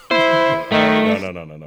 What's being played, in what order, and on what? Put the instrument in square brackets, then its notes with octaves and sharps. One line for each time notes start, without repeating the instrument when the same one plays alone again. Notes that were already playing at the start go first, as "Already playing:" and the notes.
[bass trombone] E4 [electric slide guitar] C5
[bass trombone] D#3 [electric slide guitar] A3